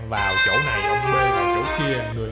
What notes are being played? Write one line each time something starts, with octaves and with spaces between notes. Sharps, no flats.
C5
G#4
G4
F4
D#4